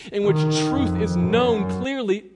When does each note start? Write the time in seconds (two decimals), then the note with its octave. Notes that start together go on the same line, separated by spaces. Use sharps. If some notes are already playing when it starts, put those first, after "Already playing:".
0.24 D#3
0.71 F2
1.18 F#2